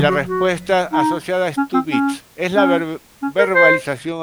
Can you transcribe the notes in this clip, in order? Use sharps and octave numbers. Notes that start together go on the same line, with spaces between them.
F#4
F#4
D#4
C#4
C4
C#4
C#4
C#4
A#4
C5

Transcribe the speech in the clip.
la respuesta asociada es to beats. Es la ver- verbalización